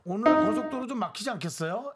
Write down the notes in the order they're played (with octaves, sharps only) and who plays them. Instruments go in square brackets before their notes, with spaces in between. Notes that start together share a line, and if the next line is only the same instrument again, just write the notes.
[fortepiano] D#4